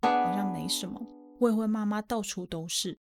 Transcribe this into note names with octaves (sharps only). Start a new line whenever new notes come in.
B3 D4 G#4 B4